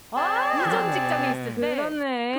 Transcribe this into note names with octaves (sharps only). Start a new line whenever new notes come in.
C4 G#4 D5 A5